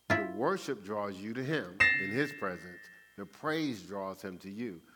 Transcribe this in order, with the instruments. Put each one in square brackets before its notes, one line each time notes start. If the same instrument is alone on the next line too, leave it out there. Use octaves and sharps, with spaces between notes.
[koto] E4 F4
[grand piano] A6 A#6 C7 E7